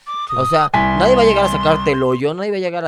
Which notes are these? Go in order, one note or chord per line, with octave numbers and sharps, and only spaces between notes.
D6
D#6
C2 G#5 C6 B6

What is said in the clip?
Claro. O sea, nadie va a llegar a sacarte el hoyo, nadie va a llegar a